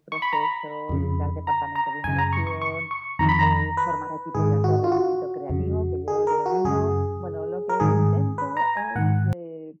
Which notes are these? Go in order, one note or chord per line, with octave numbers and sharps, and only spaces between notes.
C#6
B5
A#5
B5
F2 C#3
A#5
A#5
F#2 C#3 G#5
A#5
C#6
C#6
C#6
C#6
F2 D#3 A#5
B5
A#5
B4
G#2 D#3 G#4
F#4
F4
F#4
F2 C#3
G#4
A#4
F#4
F#2 C#3 G#4
A#4
G#2 D#3 G#4
B4
A#5
G#5
G#2 D#3 F#5